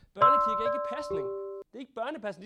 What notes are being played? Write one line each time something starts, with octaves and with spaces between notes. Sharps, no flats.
D5 C6 E6
D5
G4